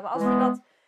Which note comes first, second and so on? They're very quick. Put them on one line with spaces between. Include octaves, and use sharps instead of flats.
E3 G#3 B3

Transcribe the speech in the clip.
Maar als je dat